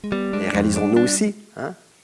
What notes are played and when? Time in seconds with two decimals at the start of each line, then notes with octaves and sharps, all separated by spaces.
0.04 G#3
0.12 G3 B3
0.33 G#3 D4
0.54 F2 G#3
0.76 G3 D4
0.97 D4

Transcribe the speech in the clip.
et réalisons-nous aussi, hein,